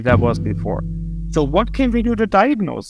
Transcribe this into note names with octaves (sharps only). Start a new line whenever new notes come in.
G1 E3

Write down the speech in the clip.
that was before. So what can we do to diagnose